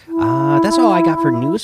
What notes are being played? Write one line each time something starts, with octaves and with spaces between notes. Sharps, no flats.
E4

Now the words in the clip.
Uh, that's all I got for news.